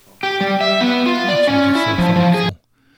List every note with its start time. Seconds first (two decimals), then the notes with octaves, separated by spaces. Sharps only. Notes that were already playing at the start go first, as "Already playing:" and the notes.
0.23 G4
0.41 G3
0.61 E5
0.81 B3
1.06 F4
1.29 D5
1.48 C#4
1.75 E4
1.98 F3
2.16 F3
2.34 G#4